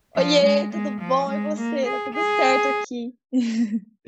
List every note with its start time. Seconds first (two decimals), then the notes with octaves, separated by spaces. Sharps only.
0.16 F3
0.44 G#3
0.73 G#3
1.01 F3
1.29 G#3
1.58 A#3
1.86 G#4
2.15 G#4